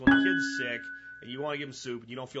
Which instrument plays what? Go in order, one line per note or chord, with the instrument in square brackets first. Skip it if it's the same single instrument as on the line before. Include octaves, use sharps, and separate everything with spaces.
[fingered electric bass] C#4 [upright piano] F#6 G#6